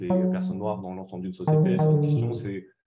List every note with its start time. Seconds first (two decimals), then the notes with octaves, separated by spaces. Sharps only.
0.10 F#3
1.47 D#3
1.63 F#3
1.79 D#3
1.94 D3
2.17 A#2